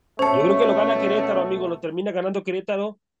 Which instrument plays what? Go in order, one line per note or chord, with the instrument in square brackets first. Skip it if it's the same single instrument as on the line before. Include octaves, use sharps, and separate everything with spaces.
[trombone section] D2 B2 A3 [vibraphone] C#4 C#5 [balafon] C5 A5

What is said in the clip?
yo creo que lo gana Querétaro, amigo, lo termina ganando Querétaro,